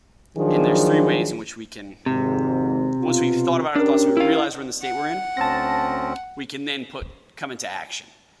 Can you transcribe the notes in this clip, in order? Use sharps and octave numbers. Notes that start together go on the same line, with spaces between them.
D#3 F3 F#3 D4 G#4
G#1 F2 G#2 C3
B2 F4
C#4 D4 G4 A#4
E4 F5
F#5
D2 C4 C#4 A5 A#6